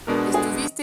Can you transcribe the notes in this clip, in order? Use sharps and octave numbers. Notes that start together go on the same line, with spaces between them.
B2 G#3 B3 D4 A#4
G#4